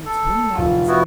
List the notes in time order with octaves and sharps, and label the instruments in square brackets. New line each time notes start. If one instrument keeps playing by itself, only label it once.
[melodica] A4
[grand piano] F1 F4
[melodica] B3 E4 F#4